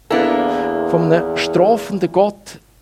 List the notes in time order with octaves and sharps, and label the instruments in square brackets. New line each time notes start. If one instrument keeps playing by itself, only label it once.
[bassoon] E2 [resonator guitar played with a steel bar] A#3 D4 [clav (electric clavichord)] B3 E4 A4